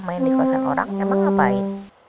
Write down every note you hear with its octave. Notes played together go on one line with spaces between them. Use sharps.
C4
G3